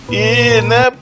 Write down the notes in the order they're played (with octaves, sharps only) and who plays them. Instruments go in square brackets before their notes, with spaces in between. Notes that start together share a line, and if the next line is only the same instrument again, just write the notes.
[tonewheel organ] A#2 B4
A#2 A#4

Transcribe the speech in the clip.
E, né,